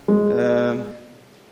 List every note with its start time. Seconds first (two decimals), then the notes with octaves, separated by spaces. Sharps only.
0.08 G#3